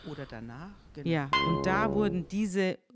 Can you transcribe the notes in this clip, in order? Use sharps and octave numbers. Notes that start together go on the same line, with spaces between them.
C#2 C6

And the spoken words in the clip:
Oder danach, genau. Ja, und da wurden diese